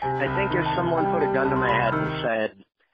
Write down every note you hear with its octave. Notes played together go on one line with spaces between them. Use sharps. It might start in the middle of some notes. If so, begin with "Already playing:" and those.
C3 G#5
C2
A5
D#3
A5
C2
G3 G5
G3 A5
C2 A5
C6
C3 B5
F6
D#3 E6